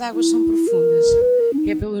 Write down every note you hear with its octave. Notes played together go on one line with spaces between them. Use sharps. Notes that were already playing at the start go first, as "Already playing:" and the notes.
E4
A#4
B4
A#4
C#4
D#4